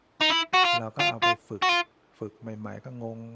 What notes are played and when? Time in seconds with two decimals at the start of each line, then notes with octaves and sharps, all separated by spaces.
0.21 D#4
0.31 E4
0.54 F#4
0.65 F4
1.00 F4
1.22 F4
1.62 F#4
1.69 F4